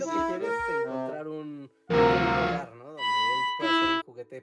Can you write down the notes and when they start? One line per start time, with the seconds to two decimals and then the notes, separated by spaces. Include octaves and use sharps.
0.05 E4
0.43 A#4
0.82 C3
1.90 D2 C3 F3 F#4 A#4 F5 A#5
3.00 B5
3.61 E4